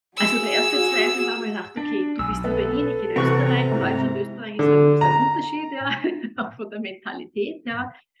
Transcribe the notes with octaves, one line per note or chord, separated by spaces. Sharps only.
F#4 G#4 E6
D4
B1 G#5 E6
B3 A4
C3 E3 C4 F#4 B4 A#5 C#6 F#6
G#2 E4
D3
A#5